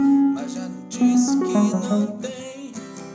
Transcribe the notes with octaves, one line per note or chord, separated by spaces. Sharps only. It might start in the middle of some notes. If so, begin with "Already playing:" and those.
Already playing: C#4
B3
B3
C#4
F#4
G#3
F#3
G#3